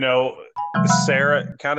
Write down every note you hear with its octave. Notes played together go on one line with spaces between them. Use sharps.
G#5 B5
C3 E3 F#3 G#3
F5 F#5 B5 E6 F#6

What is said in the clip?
know, Sarah, kind